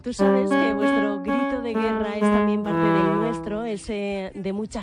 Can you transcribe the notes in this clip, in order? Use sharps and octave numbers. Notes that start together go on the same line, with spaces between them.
G3
C#4
C#4
C#4
A3
G#3
E3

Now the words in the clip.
Tú sabes que vuestro grito de guerra es también parte del nuestro, ese de mucha